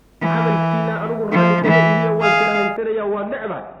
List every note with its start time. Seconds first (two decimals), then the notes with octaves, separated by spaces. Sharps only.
0.21 E3
1.31 F3
1.65 E3
2.21 G#4 F5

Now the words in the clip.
camalkiina anigu raalli kama ihiya waan karahaysanaya waan necbahay